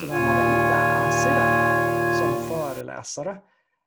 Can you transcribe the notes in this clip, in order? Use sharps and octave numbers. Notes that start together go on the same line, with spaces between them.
D#2 A#2 F4 C#5 G#5